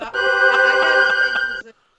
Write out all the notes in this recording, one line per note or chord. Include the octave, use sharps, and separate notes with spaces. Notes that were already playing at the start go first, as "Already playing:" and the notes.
G4 B4 C5 F#6 G6